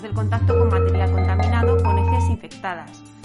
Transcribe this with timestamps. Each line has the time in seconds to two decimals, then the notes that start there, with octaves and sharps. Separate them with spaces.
0.12 G#2
0.25 G2
0.37 F#2
0.50 F2 A#4
0.72 A#4
0.95 F#5
1.18 F#5
1.39 F#5
1.63 A#4
1.85 A#5
2.08 A#5